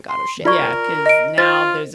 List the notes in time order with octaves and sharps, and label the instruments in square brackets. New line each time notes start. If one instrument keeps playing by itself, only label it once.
[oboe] C6
[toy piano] F4 D5 C#6 [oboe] A#4
[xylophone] D#5 D7
[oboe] F4 [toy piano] C5 [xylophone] A6